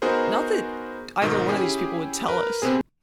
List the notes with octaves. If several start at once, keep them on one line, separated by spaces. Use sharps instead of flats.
B3 D#4 F#4 G#4 A#4 C5
G#2 B2 D#3
C#4 E4 G4 G#4
A#4 B4
C3 B3 C4 G#4